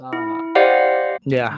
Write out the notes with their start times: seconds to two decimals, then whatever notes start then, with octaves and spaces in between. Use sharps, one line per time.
0.13 E4
0.55 G4 C5 D5 D#5 F5 F#5